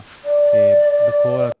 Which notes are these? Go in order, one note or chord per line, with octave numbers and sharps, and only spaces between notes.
D5